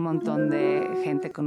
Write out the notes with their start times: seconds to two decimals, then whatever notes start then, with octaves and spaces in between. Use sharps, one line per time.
0.11 F4
0.23 A3
0.35 C5
0.47 E4
0.59 F#4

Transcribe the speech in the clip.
montón de gente, con